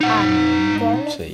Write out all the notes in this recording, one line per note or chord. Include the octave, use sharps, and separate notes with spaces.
D#4 F#5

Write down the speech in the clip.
Ah, Hum, sei.